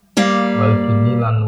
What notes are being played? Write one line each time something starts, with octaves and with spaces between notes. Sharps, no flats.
G3 A#3 F5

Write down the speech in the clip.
Wal jinni lan